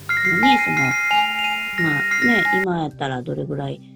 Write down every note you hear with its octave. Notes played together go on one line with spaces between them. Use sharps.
F6 C7
A#6
C7
G#5 C7
D#7
C7
F6 C7
D#7
C7
G#5 F7
F7
G#5 D#7
F6 A#6
F6 C7
A#6
C7
G#5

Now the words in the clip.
のに、その、まあね、今やったらどれぐらい